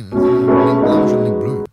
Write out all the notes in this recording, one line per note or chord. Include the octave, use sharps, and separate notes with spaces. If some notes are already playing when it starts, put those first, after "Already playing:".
B2 A3 C#4
A3 C#4 G#4 B4
G#3 D#4 F#4 B4